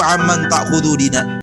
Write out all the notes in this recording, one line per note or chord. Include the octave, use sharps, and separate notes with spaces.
G6
A2 G3 B3 D#6 F#6
F#6 A6
F#2 E3 G3 B3
B2 G3 B3 F#6 A6